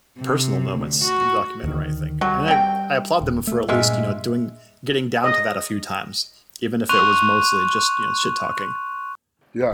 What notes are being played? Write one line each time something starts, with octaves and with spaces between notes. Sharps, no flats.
C3
D2
F#4
D2 D#3
F#3 G3
C4 G5
D#1
A3
G2 A#2 G#3 F4 E5
D#5
C6 C#6 F#6 D#7 F7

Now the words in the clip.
personal moments in the documentary, I think. And I, I applaud them for at least, you know, doing getting down to that a few times, even if it was mostly just, you know, shit talking. Yeah.